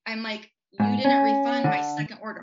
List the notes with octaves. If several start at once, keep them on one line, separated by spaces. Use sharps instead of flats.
G#2
C#4
D3